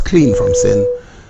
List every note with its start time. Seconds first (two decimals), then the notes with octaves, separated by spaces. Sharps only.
0.24 B4